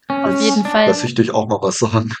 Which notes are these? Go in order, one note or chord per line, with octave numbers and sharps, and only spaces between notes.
C#4
D4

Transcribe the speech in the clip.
Auf jeden Jetzt Fall. lasse ich dich auch mal was sagen.